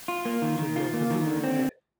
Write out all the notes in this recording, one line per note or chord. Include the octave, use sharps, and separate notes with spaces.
F4
A#3
D#3
D#3
F4
A#3
D#3
D3
C4